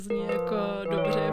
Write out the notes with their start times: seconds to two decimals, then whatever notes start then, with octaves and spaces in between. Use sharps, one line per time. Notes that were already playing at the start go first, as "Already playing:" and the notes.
0.10 F3 A#4
0.29 B4
0.85 E3 B4
0.98 C#5
1.04 D#3 A#4
1.10 B4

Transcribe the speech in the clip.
zní jako dobře